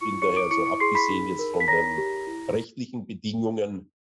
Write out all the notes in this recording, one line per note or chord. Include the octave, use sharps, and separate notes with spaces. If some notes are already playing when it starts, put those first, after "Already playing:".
Already playing: E4 F4 C#6 C#7
C#5 C#6 C#7
D6 D7
E4 C#6 C#7
C#6 C#7
G#4 C6 C7
B5 B6
D#4
A#4
B6
C#5 A#5 A#6
G4
E4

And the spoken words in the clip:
Bin daher so abgesehen jetzt von den rechtlichen Bedingungen